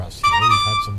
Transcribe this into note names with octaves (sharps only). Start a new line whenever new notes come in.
D6
A#5
D#6
D6